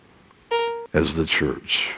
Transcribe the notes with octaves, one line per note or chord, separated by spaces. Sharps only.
A#4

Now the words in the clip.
as the church.